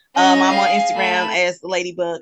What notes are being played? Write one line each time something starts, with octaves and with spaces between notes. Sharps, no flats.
C#4 D#5
G#4 F5
A3 B5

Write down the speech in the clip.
Um, I'm on Instagram as Ladybug.